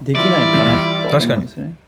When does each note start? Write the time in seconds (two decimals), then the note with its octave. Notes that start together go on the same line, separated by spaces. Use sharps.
0.15 E3 G3 E4 F4 D5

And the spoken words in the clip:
できないのかなと思うんですよね。